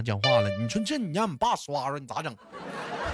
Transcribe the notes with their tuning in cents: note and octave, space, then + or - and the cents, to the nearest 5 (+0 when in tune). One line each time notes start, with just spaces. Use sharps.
D5 +10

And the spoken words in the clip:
讲话了，你说这你让你爸刷刷，你咋整？